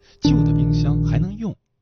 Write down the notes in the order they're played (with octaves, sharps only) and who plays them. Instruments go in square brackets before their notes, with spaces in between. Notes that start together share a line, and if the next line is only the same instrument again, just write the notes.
[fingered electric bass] A#1 D#3 D4